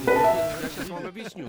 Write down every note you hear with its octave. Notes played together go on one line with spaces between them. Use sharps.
B4
A5
E5